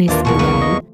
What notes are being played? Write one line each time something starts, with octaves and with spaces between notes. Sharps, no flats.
D#2 E3 D4 F4 A#4
E2 B2 G#4 A#4 C#6
C2 A#3 B4
D#5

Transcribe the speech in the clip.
espiral